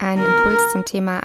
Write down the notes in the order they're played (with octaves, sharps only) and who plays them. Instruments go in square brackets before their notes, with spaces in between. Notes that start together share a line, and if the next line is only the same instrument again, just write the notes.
[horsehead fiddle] A#4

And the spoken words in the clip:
einen Impuls zum Thema